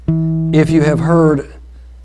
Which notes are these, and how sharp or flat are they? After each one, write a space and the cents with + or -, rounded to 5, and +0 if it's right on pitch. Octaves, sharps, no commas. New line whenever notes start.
E3 -35
E3 -15